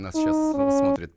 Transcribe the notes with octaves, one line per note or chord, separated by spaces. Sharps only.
D#4
C#4